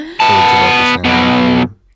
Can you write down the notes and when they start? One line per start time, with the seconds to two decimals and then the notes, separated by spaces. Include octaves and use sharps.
0.20 B3 A5
1.05 B1 B2